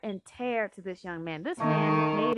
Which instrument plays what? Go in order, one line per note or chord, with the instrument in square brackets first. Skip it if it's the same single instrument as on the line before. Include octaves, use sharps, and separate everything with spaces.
[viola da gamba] D#3 [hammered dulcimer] A3 C#5 D#5